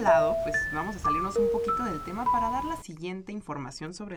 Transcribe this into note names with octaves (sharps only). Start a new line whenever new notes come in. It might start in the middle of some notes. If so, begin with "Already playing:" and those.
E5
A6
D6
A#4
E6
B5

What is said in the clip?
lado, pues vamos a salirnos un poquito del tema para dar la siguiente información sobre